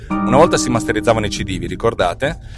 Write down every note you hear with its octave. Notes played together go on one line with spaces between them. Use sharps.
G3 D#4 A#5 D6 F6 D7